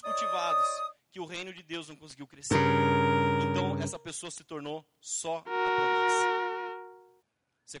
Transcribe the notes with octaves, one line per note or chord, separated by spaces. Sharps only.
D#4 C#5 D5 D#6
G2 C#3 A#4
F#4 A#4